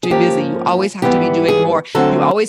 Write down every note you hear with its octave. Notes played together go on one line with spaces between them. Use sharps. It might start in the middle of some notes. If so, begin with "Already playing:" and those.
G#4
G#2 F3 A#3 C#4 G4
G#2 E3 G3 B3 G4
G#4
D3 F#3 A3 C4 A4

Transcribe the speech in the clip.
to be busy, you always have to be doing more, you always